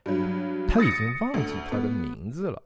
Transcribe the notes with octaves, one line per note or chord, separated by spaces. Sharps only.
G2 F#3
D#6 A6 A#6 C#7
D2
B3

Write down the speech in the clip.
他已经忘记他的名字了。